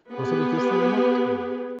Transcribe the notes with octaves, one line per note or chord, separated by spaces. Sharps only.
B3 G4 G#4 B4